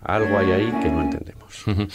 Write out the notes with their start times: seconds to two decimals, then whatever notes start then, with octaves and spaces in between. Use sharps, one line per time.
0.14 A3 D4 F#4 C#5
0.72 A#3 C#4 E4 G#5